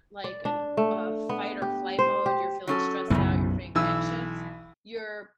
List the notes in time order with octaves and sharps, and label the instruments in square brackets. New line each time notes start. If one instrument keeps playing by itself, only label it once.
[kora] D5
D4
A3
B3
G4
C5
G4
[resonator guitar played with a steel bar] F#3 C#4 A4
[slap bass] B1 F#2 B3 [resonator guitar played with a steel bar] C#3 E3
[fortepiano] B1 E3 E6